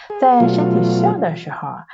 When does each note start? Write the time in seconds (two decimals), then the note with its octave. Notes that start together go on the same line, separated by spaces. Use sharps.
0.10 G#4
0.40 B2 F#3 A3 F4